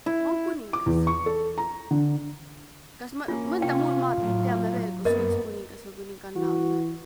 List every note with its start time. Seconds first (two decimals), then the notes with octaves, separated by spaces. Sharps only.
0.06 E4
0.73 D6
0.86 E2
1.07 C#6
1.26 A4
1.58 A#5
1.91 D3
3.28 A#3 C#4 F4
3.62 C3 C#4 F4 G5
4.17 A2 F#3
5.05 F#2 A#3 B3 A#4 D#5
6.36 E3 F#4